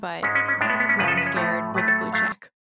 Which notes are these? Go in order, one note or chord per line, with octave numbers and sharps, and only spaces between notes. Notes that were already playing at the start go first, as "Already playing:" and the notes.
G#2 G#3 C#4
C#4
C#4
A2 G#3 D4
B3
B3
C#4
F#2 C#3 F3 G#3 B4
A4
B4
C#5
A2 F3 A3
A2 F#3 A3 B4
A4
F#3 A3 F5